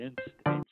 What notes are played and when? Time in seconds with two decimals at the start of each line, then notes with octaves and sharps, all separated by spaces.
0.18 C5
0.46 D3 F3 D5